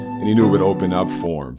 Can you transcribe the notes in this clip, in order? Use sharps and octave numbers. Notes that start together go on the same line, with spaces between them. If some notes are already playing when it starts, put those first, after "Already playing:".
Already playing: A2 G3 B3 A5
D3 F#3 B3